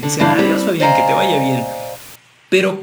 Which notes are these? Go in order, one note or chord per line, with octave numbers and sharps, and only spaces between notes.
D3
G2 D3 E3 D4 F5
G3 C4
C5 D5 D#5 F5 G#5 A#5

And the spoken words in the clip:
dicen, adiós Fabián, que te vaya bien. Pero